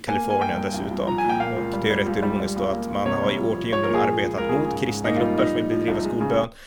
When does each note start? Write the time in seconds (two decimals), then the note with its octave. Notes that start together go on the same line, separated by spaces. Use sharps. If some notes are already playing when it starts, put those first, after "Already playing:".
0.07 A#3 G#5
0.24 A#3
0.30 G#5
0.40 G2 G5
0.57 G2
0.74 C2
0.91 C2
1.07 F3 A#5
1.18 G#5
1.24 A#2
1.29 G5
1.40 A#3 F5
1.56 C#2
1.73 G3
1.90 G3
2.06 C#2
2.23 G3
2.40 G3
2.56 C#2
2.72 A#3
2.90 A#3
3.06 C3 C#5
3.23 G3
3.39 F3
3.56 F3
3.73 F3 C#5
3.83 A#2 A#4
3.94 G#4
4.06 F3
4.21 C#2
4.38 C#2 A#4
4.49 G#4
4.55 C#3
4.72 G#2
4.88 G#2
5.04 A#3 D#4
5.16 F4
5.21 G3
5.38 F3 D#4
5.55 F3
5.71 F3
5.88 C2
6.05 G#3
6.21 C#3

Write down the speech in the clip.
Kalifornien dessutom. Och det är rätt ironiskt då att man har i årtionden arbetat mot kristna grupper som vill bedriva skolbön.